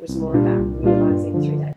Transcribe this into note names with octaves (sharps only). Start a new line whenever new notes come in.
C2
A#2 G3 D4 F4
C2
A#2 G3 D4 F4
G2
D3 F3